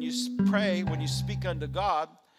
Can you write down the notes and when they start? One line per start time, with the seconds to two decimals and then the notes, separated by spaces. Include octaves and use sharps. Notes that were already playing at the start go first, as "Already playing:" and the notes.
Already playing: B3
0.39 G3
0.87 C2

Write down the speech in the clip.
you pray, when you speak unto God